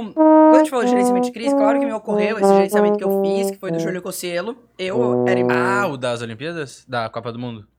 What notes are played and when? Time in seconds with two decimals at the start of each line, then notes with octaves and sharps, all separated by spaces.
0.18 D#4
0.81 B3
1.45 C#4
2.09 G#3
2.40 G3
2.73 G#3
3.04 G3
3.67 E3
4.95 B2